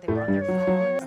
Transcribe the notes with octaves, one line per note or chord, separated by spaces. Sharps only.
A2 A3
D5
G2 G3
C#5
F#3
F#3